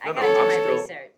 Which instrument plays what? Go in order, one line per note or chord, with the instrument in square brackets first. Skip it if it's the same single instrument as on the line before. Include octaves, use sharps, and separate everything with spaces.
[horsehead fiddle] A4 C#5